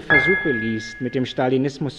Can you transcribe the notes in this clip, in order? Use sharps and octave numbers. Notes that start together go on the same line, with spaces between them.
G#6 C7